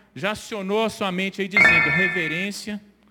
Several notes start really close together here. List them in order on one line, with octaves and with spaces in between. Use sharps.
C7 C#7 A6 D#7